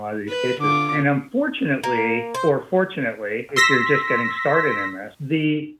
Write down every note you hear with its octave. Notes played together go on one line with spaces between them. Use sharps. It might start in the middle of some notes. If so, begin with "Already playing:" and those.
B4
D3 F4 D6
A#3
C5
C6 E6 A#6 B6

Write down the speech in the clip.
lot of these cases. And unfortunately, or fortunately, if you're just getting started in this, the